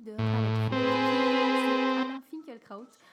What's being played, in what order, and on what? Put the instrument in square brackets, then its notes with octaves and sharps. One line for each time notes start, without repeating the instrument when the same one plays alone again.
[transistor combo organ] A2
[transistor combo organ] C4 [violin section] G#4 B4